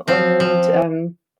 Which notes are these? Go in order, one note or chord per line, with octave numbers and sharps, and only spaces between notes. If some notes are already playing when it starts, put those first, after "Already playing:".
F3 C4
F3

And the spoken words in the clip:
Und ähm,